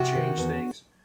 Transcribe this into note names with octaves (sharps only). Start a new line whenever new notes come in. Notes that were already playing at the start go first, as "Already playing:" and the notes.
Already playing: C3 F#4
D#3
E2